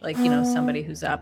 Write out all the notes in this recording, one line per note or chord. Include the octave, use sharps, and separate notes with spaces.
B3